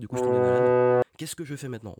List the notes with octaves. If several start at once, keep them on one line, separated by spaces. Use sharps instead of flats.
B2